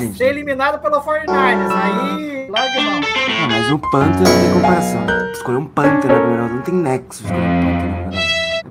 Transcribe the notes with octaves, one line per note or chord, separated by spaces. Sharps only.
A2 G3 C#4 D4 F#4 A#4
F#3 D4 B5 C#6 E6
G4 B4
G5
D4
A4
C4
A2
G#4
C6
F#2
B1 E4 C#6
F5 G#5
A#4 F#6 G6
C#4 D4
C#4 A4 A#4 C#5
F2
E5